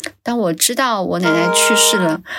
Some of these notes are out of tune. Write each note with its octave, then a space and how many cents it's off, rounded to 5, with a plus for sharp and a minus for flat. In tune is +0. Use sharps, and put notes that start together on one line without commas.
G#3 +0 A#4 +0